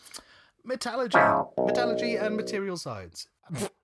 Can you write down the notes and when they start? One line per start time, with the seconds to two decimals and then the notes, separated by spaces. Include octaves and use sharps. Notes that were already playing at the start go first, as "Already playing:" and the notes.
1.13 G#2 C#3 F3 C#4 D#4 E4
1.58 B1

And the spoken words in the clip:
Metallurgy, metallurgy, and material science.